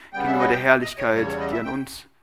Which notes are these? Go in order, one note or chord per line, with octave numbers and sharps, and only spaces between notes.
C#3 G3 B3 G5
E5
D#5
G5
D#5
C#5
E2 C#3 G3 C#5
C#5
D#5
E5
G5